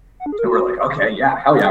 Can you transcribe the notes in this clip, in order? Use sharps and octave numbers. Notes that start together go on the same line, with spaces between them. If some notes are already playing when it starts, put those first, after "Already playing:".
F#5
D4
G#4
A#4
F#4